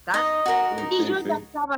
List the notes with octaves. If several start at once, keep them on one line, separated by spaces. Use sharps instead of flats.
D#4 D#5
F#4 A#4 D#5
D#4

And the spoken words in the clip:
tá? Sim, e sim, eu já estava